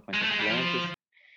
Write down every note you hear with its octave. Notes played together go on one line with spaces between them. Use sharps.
G#3
A3
G#3
G3
F3